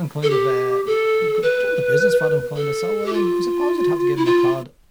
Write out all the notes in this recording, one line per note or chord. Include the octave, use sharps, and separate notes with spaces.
A4
G4
A4
B4
A4
G4
F4
E4
F4